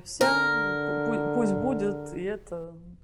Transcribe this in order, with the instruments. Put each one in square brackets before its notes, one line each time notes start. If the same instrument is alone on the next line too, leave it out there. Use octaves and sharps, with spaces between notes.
[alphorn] D3 [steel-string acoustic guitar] A#4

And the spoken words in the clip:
вся. Пусть будет, и это